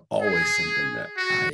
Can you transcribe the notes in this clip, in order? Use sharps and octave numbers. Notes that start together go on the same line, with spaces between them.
G#4
F#4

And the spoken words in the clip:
always something that i